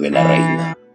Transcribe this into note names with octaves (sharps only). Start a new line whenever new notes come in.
E3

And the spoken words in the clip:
de la reina.